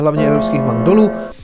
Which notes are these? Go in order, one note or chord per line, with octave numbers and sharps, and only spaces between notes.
E2 E3 F3 A3